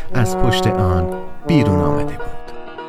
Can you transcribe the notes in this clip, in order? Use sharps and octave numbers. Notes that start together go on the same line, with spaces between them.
F#3
D3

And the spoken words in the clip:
از پشت آن بیرون آمده بود.